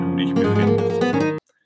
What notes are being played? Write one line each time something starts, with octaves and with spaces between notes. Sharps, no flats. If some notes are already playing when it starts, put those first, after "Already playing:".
Already playing: F#2 C#3 F3
A#3
G#2 F3 G#3
G#3
B3
A#3
A#3
A#3
B3
D#3 C#4
D#4